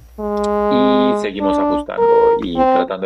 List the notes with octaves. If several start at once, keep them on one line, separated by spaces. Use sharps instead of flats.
G#3
D4
A#4
C4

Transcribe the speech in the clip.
y seguimos ajustando y tratando